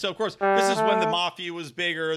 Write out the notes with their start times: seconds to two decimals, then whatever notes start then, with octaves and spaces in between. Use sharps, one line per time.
0.41 G3
0.75 A3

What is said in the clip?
So, of course, this is when the mafia was bigger.